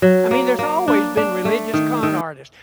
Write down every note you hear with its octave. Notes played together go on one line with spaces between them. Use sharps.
F#3
A#3
A#3
D4
D4
A3
D#3
D#3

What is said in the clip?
I mean, there's always been religious con artists.